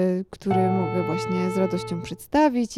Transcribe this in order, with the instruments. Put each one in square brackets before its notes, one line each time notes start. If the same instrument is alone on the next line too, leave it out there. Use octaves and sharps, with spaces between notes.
[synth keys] A#2 [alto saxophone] A4 [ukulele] F#5